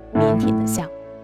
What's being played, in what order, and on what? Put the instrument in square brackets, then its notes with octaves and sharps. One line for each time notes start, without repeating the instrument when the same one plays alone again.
[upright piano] A2 [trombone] A3
[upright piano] A2